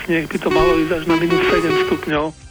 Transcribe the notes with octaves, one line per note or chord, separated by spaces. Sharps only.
F#4
E4
F#4
F#4
G#4
F#4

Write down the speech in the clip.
sneh, by to malo ísť až na minus 7 stupňov.